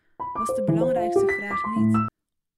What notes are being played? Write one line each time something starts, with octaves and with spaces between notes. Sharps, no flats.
B5
D6
C5
E3
C5
F4
G4
B6
D6
C6
A2
E6